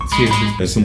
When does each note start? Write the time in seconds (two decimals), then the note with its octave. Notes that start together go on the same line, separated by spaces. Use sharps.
0.01 C#6
0.12 G#3 B5
0.31 G#3 B5